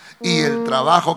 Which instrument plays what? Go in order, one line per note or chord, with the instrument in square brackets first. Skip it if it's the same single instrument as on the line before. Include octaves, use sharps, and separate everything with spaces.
[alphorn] A#3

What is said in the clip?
y el trabajo